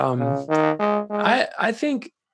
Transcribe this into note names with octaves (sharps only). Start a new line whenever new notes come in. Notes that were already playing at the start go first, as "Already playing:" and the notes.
C#3
D#3
G#3
G#3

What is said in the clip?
Um, I I think